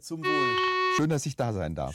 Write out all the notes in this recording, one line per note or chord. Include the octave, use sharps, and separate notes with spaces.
F#4